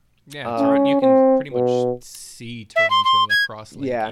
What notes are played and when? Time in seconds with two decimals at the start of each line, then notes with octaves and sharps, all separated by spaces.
0.59 C#4
1.02 C4
1.54 B2
2.76 E5
2.90 C6
3.05 C6
3.30 G#6